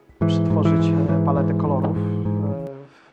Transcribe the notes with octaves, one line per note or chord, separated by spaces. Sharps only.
G#2 E3
G#2
E3
G#2
G#2 E3
G#2
G#2
G#2
G#2